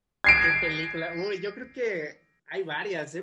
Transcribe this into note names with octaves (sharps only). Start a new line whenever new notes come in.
G#6 C7 D7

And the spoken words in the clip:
¿Qué película? Uy, yo creo que hay varias, ¿eh?